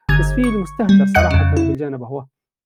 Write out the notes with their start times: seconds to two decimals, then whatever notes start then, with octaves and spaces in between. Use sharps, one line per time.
0.09 G1 D3 G#6
0.44 C#6
0.89 G3
1.15 E2 D#5 F#5 F#6 C#7
1.31 F2 C#3
1.57 E4